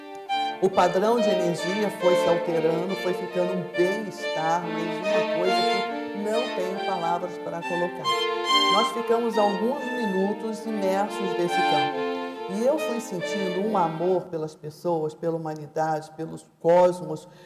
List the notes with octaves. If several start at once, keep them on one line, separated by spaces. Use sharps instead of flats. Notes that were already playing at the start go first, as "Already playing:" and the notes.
Already playing: D4 G4
A3 D4 F4 G5
C4 F4 A4 D5
A#3 D#4 G4 D#5
A3 D#4 A4 D5
A3 D4 A4 C5
A#3 D#4 G4
A#3 F4 A4 D5
A#3 F4 A4 D#5
D4 F4 A4 D5
D4 A4 D5
A3 D#4 A4
A3 D#4 A4 D#5
A#3 F4 A4 F5
A#3 D4 A4
A3 D4 F4 A4 D#5
A3 D4 G4 G5
D4 A4
C4 G4 A5
A#3 F4 A4 C6
A#3 D4 G4 C6
A#3 F4 A4
C4 F4 A4 A#5
A#3 D#4 A4 A5
A#3 D#4 A4
A3 D4 G4
A#3 F4 A4
D4 F4 A4 G5
C4 F4 A4
A#3 F4 A4
C4 D#4 A4 D#5
A3 D#4 A4 D5
C4 D#4 G4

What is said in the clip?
O padrão de energia foi se alterando, foi ficando um bem-estar, mas uma coisa que não tenho palavras para colocar. Nós ficamos alguns minutos imersos desse campo. E eu fui sentindo um amor pelas pessoas, pela humanidade, pelos cosmos,